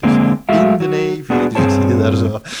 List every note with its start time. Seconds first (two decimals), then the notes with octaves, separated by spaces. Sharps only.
0.03 D3 G#3 A#3 C4 D4
0.49 G#3 A3 F#4 E5 F5
0.80 F#3 F#4
1.30 B3 D4 F#4 G#4
1.55 G2 C4 G#4 C5 C#5 A5